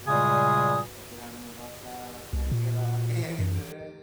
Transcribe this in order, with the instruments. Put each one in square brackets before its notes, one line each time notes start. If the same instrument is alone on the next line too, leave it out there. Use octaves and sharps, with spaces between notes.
[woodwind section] A#2 C#3 G3 G#3 G#5 D#6
[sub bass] C2
A#2
F#2